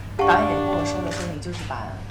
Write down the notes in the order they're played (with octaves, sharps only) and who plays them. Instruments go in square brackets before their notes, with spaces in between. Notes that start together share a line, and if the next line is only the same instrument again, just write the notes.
[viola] D4 [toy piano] G4 F#5 A5 [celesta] F5 C#6